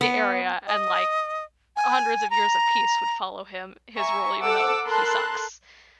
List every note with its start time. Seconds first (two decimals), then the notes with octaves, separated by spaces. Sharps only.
0.01 B3
0.67 D#5
1.76 G#5
2.30 A#5
3.97 E5 G#5 A#5 C#6
4.41 A4 C5 F#5 D6 E6
4.85 A4 A#4 A5 B5 C6 F#6